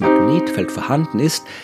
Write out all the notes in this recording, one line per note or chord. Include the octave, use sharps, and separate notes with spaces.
C4 D#4 G4